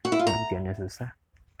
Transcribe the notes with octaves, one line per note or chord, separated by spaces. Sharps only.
F#4
E4
F4
A#5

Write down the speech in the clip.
pembuktiannya susah.